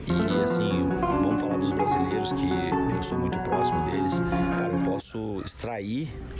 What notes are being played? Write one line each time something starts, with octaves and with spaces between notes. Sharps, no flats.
F3
A3
A2 B3
F3
C#3
F#3
F4
C#3 D4
F#3
C#3
F#3
G#4
C#3 F#4
F#3
C#3
F#3
C#3 A4
F#3
B2
F#3
B2 G#4
F#3
C#3
F3
C#3 F4
F3
C#3